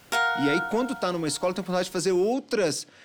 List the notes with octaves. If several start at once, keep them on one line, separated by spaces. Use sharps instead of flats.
A#4 F5 F#5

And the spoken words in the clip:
e aí, quando está numa escola, tem a oportunidade de fazer outras,